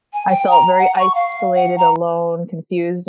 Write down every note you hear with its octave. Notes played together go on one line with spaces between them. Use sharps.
G#5
G5
A#5
F#5
C#6
F5
F#5
A#5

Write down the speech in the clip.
I felt very isolated, alone, confused.